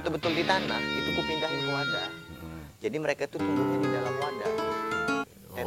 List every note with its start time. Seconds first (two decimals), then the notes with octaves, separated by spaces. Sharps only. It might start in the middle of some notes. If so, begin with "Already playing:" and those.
0.24 D2 A#2 G#3
0.69 A#4
1.49 C#3
1.87 E3
3.39 G2
3.56 C3
3.83 G#4
4.06 C#5
4.22 C6
4.45 A3
4.58 E4
4.71 A4
4.91 F5
5.08 C#4